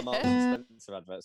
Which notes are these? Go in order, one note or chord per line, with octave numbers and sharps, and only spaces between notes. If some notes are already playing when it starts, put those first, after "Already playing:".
B3